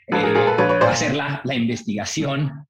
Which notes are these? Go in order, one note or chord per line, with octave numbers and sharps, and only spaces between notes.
A#1 A4 B4
G#4 A#4
A#2 G#4 A#4
A4 B4
A#1 B4 C#5
B4 C#5
A#2 C5 D5